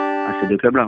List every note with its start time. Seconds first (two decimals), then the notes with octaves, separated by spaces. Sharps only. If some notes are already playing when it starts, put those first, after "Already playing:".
Already playing: D4 G4 D5 A5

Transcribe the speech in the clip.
à ces deux clubs-là.